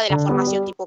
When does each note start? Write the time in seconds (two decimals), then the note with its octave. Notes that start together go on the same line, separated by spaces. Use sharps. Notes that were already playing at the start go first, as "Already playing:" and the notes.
0.10 D3
0.29 G3 B3
0.47 G3